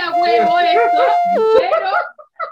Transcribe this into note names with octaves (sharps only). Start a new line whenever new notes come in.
F5
A4